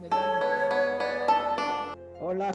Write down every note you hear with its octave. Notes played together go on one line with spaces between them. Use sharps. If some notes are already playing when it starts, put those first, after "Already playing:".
A4 C#5
B3
B3
B3 D5
A4
D4